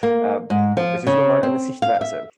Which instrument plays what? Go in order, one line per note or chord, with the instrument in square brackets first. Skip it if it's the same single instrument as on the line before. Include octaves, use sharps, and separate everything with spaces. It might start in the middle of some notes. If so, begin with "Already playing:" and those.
[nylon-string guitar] A#3
G#2
F3
C#3
C4
F5
E5